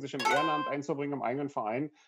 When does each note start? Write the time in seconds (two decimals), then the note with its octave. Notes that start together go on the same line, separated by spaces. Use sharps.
0.20 C#5
0.25 A4
0.31 F#5
0.36 C5